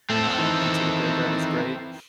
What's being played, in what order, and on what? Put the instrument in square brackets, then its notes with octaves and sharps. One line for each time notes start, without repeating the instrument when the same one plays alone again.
[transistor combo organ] A2 A3 [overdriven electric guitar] C4 A4
[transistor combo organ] D#3 E3